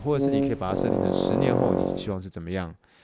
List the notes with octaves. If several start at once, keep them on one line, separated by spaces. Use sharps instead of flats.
C#3
F#1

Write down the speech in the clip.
或者是你可以把它设定成十年后你希望是怎么样？